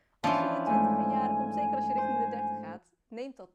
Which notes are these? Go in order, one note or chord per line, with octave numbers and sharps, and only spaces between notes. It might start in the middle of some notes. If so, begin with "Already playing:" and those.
E3 F3 C#4 D4 E4
G#2 A3 G#5
C5